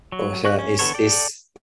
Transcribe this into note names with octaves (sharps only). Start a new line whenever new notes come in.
F#3
C#4 F#4 G4 F#6
C#4
D3 E3 B3 A4 C#5
A4 D5 G5